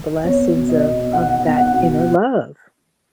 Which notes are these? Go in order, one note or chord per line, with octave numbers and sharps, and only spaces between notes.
B3 C#5
B2
D#5
B2
D#4 F#5
B3
F#5
B2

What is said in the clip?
blessings of of that inner love.